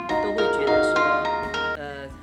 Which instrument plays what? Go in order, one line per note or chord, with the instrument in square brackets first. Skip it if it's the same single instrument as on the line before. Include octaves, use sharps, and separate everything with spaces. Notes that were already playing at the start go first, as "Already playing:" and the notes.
Already playing: [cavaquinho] F4
[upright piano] D#4 F#4 [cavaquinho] A#5
[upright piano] F4 G#4 [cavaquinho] A#4
[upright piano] G#4
[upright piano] D#4 F#4 [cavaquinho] F5
[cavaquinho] F4
A#5
A#4